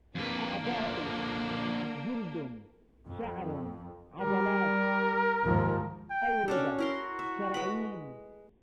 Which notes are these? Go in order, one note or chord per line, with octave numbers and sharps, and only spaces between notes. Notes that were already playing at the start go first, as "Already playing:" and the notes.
F2 A#3 D4 B4
D3 F3
F2
G3 A#4
D#2 G#2 F3
G5
C#4 D4 F#4 A4
E4 F#4 A#4 C6
E5
G#3 B4 B5